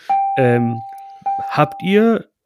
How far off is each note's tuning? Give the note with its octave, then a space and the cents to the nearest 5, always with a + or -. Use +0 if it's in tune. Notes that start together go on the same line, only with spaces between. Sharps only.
G5 +5
G5 +15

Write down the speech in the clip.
Ähm, habt ihr